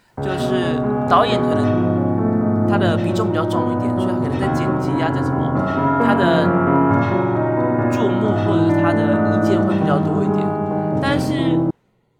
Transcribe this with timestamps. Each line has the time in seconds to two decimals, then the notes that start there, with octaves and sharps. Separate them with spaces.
0.17 C#2
0.39 B2
0.62 C#2
0.83 G#3
1.06 C#2
1.29 B2
1.51 G#2
1.73 F3
1.96 C#4
2.18 A3
2.41 G#2
2.64 F3
2.85 A#2
3.08 F#3
3.31 D#4
3.52 B3
3.76 A#2
3.97 F#3
4.21 F1
4.42 D#2
4.65 F#3
4.88 C#3
5.09 F1
5.32 D#2
5.55 F#2
5.77 C#3
6.00 A#3
6.23 F3
6.44 F#2
6.67 C#3
6.90 A#2
7.11 F#3
7.35 D#4
7.57 B3
7.78 A#2
8.02 F#3
8.24 G#2
8.46 E3
8.69 D4
8.92 A3
9.13 G#2
9.35 E3
9.59 G2
9.81 D#3
10.03 G2
10.26 G#3
10.48 G2
10.71 D#3
10.92 F1
11.16 D#2
11.38 E3